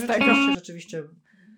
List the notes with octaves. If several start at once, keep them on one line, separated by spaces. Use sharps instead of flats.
C#4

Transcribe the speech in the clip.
tego. rzeczywiście, rzeczywiście